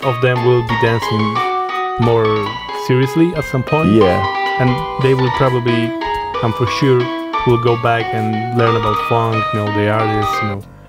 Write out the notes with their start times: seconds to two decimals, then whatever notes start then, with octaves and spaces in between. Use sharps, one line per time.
0.02 C#5 D#5
0.36 G#4 A5
0.69 C#5 A#5
0.86 B5
1.02 G#4 C6
1.19 C#6
1.35 F#4 D6
1.69 F#4 D#6
2.02 A4 D6
2.25 C#6
2.36 C#5
2.46 B5
2.69 G#4
3.02 G#4
3.36 C5
3.68 D#5
4.01 G4 C6
4.24 B5
4.35 G4
4.46 B5
4.67 B4 C6
5.01 D5 B5
5.19 A5
5.27 A#5
5.34 E4 B5
5.68 E4
6.01 G#4 A#5
6.34 B4 D6
6.67 E4 C#6
7.00 E4 C#6
7.33 A4 D6
7.67 C#5
8.00 F#4
8.33 F#4
8.59 D#6
8.67 A#4 D6
8.83 D#6
8.94 D#6
8.99 D#5 D6
9.32 D#5 D#6
9.66 D#4
9.99 G4 D6
10.22 D#6
10.33 C5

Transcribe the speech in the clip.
of them will be dancing more seriously at some point. yeah and they will probably, I'm for sure, will go back and learn about funk, you know, the artists, you know.